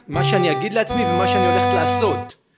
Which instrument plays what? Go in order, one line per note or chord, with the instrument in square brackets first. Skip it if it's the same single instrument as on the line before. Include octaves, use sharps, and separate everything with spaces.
[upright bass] C#3 E4 [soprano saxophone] G4
[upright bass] G2 F3 [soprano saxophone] B3